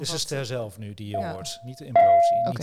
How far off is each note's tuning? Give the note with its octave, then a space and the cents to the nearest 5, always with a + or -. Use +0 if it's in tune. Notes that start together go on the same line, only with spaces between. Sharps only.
F5 -45
F5 -35